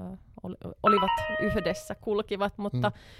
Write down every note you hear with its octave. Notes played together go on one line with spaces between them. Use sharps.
E6
B5
A#5
D#5